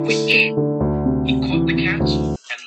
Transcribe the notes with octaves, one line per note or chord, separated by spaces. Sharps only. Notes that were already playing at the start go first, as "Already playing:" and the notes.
Already playing: D3 E4
A3
A3
D3
D2
C3
C3
E3
C3
D2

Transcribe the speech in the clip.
witch." witch. He caught the cat and